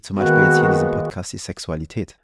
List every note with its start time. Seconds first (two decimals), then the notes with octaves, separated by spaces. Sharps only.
0.18 D#3 G#3 A#3 B3 F#4